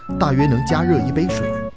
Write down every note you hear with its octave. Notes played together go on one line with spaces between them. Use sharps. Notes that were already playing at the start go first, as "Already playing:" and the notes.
Already playing: E6
C#2 B2 F#3 C#4
C#2 C#3 A3 C#4 A5
A5
F#2 E3 B3 F#5
E2 E3 C#4
B1 A2 A3 C#5
C#5